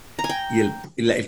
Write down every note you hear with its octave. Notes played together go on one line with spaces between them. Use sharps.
A#5
G#5
G5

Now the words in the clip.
Y el,